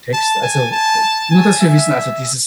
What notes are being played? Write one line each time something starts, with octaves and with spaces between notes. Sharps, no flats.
A5
G#5
A5
G#5
E5